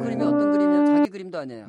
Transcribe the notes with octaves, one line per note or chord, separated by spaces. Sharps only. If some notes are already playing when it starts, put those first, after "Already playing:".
Already playing: C3 A#3
D4